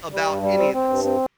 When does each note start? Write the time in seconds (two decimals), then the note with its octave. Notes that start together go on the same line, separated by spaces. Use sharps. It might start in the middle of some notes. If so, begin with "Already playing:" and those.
0.12 G3
0.27 G2
0.42 G3
0.58 C4
0.74 C4
0.88 G2
1.04 C4